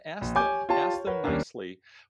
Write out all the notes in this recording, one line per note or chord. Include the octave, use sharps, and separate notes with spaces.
A#1
G4 C#5 G#5 D6 G6
F4 G4 C#5 G5 A5
C#5
A#4 B4 C#5 F#5
D#2 G3 A#3 C#4 D4